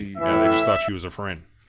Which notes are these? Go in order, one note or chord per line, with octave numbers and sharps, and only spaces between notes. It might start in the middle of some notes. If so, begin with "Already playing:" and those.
A2 E3 E5